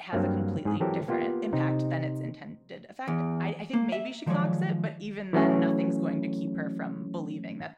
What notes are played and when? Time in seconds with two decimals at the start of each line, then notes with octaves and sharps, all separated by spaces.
0.12 G2 F#3 A#3 C4 F5
0.65 G#2 G#4
0.80 E3 F#3 C4 G4 A4 A#4
1.08 A#3 B3 F4 G4
1.53 C3 C4 D#4
3.08 E2
3.73 A#3
3.92 E5
4.26 D#3 F3 F#3 G#3 C#5 D5
5.33 E3 F#3 A3 C#4